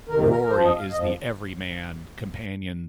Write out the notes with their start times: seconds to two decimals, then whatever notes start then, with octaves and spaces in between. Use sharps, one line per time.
0.09 F2 C3 D#3 A#4
0.30 A#4
0.43 A#4
0.50 F2 F3 C5
0.64 D#5
0.78 F5
0.91 F2 F3 D#5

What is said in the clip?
Rory is the everyman companion